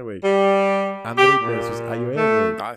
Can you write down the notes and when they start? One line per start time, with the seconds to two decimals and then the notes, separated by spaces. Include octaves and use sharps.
0.23 G3
1.18 G4
1.40 A#2
2.16 A3